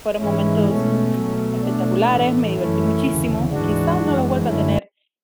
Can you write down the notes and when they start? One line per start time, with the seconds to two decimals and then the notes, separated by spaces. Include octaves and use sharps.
0.19 G#2 E3 G#3 C#4 E4
0.67 B2 A3 C#4
1.14 B2 F#3 A3
1.62 B2 A3 D4
2.09 A2 E3 A3
2.57 F#2 E3 A3 C#4 E4
3.04 D2 C#3 E3
3.52 G#2 E3 G#3 D4 F#4
4.00 F#2 E3 G#3
4.47 F#2 D3 A3 C#4 E4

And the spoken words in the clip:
fueron momentos espectaculares, me divertí muchísimo, quizás no los vuelva a tener,